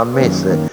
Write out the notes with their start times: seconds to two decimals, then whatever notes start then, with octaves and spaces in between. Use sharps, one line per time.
0.14 B4
0.18 F#2 D#3 A#3 C#4 C#5
0.50 D#3 A#3